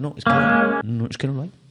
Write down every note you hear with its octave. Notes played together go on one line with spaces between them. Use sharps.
G#3 A#3 C#4